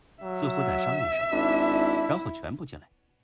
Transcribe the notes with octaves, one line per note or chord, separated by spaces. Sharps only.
F#3 E5
G#1 D4 E4